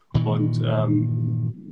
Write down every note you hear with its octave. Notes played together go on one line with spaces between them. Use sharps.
G2 A#2 D#3 E3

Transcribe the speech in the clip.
und ähm,